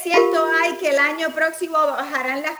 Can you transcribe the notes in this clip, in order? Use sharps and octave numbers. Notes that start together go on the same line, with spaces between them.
F4 G4 A#4